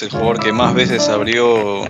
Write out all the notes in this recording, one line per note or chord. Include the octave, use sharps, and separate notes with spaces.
C#2 D3 D#3 G#3 F4 C#5
E4 B5 D6 E6
F2 G#2 C#3 F#3
D4 E4 D5